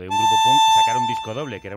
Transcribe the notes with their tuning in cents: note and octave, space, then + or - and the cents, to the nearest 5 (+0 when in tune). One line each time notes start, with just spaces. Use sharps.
A5 +10